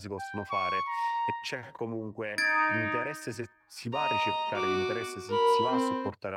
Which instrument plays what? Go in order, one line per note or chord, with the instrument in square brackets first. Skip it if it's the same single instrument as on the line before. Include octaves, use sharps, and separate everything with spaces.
[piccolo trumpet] G5
C#6
A#5
[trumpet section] D#4 [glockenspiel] G#6 A6 D7
[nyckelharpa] D#5 A#5
F#4 D6
A#4 B5
C4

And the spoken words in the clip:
si possono fare e c'è comunque interesse, se si va a ricercare l'interesse, si, si va a supportare